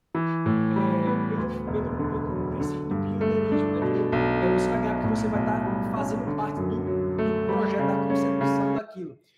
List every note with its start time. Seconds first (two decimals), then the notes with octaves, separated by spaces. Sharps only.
0.15 E3
0.46 A2
0.76 G3
1.07 B3
1.38 D2
1.67 E1
1.99 D3
2.29 F#3
2.60 D3
2.91 G2
3.21 A3
3.52 D4
3.82 B2
4.12 B1
4.42 F#3
4.74 B1
5.03 A2
5.35 B1
5.66 G3
5.96 C#4
6.27 D3
6.57 F#2
6.87 F#3
7.18 A3
7.49 G3
7.79 C#3
8.10 C#4
8.41 C#3